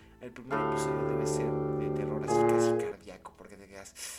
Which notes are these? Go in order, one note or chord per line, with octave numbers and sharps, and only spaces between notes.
D2 A2 G4 A4 F5
A#2 G#4